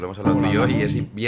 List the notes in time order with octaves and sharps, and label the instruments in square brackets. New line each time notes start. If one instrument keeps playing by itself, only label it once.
[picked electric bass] G#1 C#2 D4